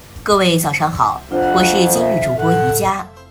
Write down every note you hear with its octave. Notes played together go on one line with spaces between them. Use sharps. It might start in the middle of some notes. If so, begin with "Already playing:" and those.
F2 D4 F4 C5 F#5
B2 E5
A2 A4 F#5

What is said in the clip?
各位早上好，我是今日主播宜佳。